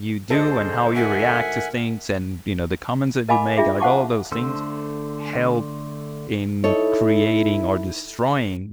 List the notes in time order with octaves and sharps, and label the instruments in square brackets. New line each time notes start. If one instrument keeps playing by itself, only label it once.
[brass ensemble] D2 G#2 [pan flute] G#4 [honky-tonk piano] A4 D#5 [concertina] C5
[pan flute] A#4 [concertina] E5 F#5 G#5
[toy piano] A#4 D#5 F5 G#5 B5 D6
D4 F4 G#4 E5 D6
C5 F5 F#5 A5 C#6 D6
[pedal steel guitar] D3 A3 C5 E6
[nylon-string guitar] D#4 C#5 [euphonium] E4 [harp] A4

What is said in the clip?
you do and how you react to things and you know the comments that you make like all of those things help in creating or destroying